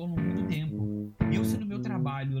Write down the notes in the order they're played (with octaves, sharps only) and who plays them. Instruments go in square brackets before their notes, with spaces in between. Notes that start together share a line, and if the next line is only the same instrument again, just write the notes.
[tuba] F#2 [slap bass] A2 F3 A3
[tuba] G#2
[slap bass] F#2 C#3 F3 A3 [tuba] A2
[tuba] B2